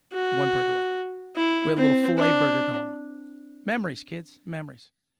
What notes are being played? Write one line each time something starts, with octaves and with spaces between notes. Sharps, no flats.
F#4
E4
C4
D4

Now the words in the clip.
one burger left. We had a little fillet burger going on. Memories, kids, memories.